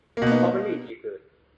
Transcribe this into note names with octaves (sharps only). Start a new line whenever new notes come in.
B2 A#3 B3 D#4